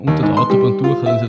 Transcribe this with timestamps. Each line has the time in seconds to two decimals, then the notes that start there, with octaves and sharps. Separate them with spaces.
0.07 D#2
0.23 G#2
0.37 C6
0.50 G3
0.84 F4
1.06 E5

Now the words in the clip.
unter der Autobahn durch, hat uns ja